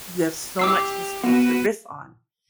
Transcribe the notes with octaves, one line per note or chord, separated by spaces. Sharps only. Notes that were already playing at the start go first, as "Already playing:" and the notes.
G4 D6 E6 C7
B3 F#4 B4